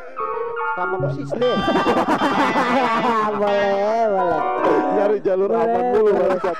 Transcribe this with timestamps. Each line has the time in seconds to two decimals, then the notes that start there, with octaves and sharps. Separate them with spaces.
0.17 A4 C#6 D#6 E6
0.33 A#4 A#5
0.56 A5 C#6 D#6 F6
0.84 F#4
1.00 C#3
1.42 G4
2.19 G4
2.34 A3
3.47 A#3
3.91 F5
4.18 B4 F5 A#5
4.37 F#4 D5 F#5 C6
4.58 D#4 A#4 A5